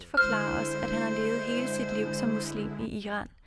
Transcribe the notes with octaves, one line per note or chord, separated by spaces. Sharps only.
D3 G#3 E4 C5 F6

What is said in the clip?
forklarer os, at han har levet hele sit liv som muslim i Iran,